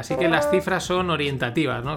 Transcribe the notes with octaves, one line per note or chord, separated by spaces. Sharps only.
C4
C3
E4
A#3
D4